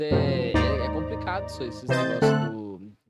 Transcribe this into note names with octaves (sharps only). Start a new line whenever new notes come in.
F#2 A2 C3 F3
D#2 G#2 D#4 C5 D5 A#5
C3 E3 C5 D#5 G6 A6
D3 A3 C4 A4 F#6